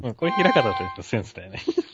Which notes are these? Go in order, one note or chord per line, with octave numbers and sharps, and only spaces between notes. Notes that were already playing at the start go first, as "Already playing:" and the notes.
G5 C6